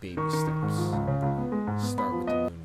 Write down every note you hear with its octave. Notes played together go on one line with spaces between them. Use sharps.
D#3 C#6
D#3
D#3
G#2
F3
C#2
C#3
C#2
B3
G#3
G#2
B3
B3 B5
F3
B3 D#5